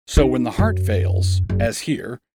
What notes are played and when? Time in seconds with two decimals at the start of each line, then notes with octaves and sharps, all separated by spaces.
0.17 D#4
0.58 F#2
1.50 F#1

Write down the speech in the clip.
So when the heart fails, as here,